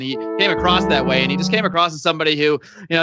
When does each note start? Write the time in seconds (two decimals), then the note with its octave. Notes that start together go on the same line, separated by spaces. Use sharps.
0.13 A3 E4 A4
0.58 C#2 F3 G3
0.96 D#3 F#3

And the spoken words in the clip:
He came across that way, and he just came across as somebody who, you know,